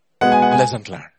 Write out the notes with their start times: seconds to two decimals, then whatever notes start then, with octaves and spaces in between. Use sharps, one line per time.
0.21 B2 G#3 B3 F#5
0.32 G#5
0.42 F#5
0.51 G#5